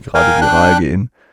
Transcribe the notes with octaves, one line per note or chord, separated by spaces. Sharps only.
A#4 F5 G5 G#5
D4 G5 F#6